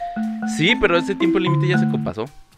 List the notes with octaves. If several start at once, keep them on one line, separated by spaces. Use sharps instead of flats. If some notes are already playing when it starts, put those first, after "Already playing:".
Already playing: F5
A3
A3
C4
C4
E4
D3
A3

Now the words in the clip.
Sí, pero ese tiempo límite ya se pasó.